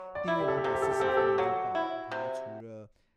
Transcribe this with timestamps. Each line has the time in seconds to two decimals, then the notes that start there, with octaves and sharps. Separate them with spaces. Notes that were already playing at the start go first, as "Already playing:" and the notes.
Already playing: F#3
0.15 D5
0.28 E4
0.40 G4
0.48 A4
0.57 G4
0.64 C3 A4
0.74 G4
0.82 A4
0.91 G4
1.00 C4 A4
1.08 G4
1.17 A4
1.25 G4
1.38 F#3 F#4
1.75 E4
2.12 C3